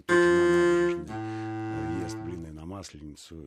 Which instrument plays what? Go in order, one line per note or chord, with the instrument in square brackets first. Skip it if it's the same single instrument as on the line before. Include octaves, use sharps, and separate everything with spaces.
[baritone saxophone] F3
A2